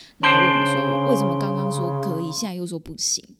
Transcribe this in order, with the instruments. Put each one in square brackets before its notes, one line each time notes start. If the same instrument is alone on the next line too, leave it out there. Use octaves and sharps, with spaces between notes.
[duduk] C#3 [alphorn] C#4 [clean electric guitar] D4 C5 A5 [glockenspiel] C6 D7 G7